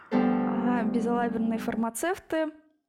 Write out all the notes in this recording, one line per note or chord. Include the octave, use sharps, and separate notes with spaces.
D2 F3 G3 B3 A4 C5